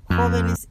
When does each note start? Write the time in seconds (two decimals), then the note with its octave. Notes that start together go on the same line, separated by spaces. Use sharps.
0.10 F2